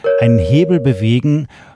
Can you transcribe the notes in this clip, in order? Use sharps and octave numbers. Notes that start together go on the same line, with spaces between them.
A#4 C#5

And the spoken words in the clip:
einen Hebel bewegen,